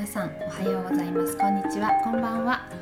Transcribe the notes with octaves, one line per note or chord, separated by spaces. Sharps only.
D#5
D#5
A#4
D4
A#4
G5
D#4
G5
C5
C5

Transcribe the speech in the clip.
皆さんおはようございます。こんにちは。こんばんは。